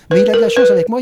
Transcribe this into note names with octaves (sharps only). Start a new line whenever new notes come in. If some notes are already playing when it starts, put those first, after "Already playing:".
B4
A#4
B4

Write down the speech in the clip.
Mais il a de la chance avec moi.